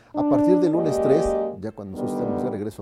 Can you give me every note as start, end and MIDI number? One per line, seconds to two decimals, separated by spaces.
0.15 0.67 62
0.74 1.52 42
0.74 1.52 56
0.74 1.52 58
0.74 1.52 67
0.74 1.52 74
0.74 1.52 75
1.95 2.53 50
1.95 2.53 51
1.95 2.53 55
1.95 2.53 59